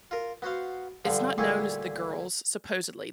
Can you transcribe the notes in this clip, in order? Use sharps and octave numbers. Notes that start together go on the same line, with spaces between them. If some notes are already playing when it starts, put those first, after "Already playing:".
F4 A#4
B3 F#4 C5 F5
G2 D3 F3
D2 A#2 G3 E4 G#4 C#6